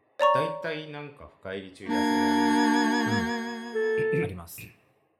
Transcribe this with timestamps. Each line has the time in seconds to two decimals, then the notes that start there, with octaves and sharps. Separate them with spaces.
0.19 C#5 D5 A#5 C#6
1.88 A#3 D4 F#4 G#6
3.75 A4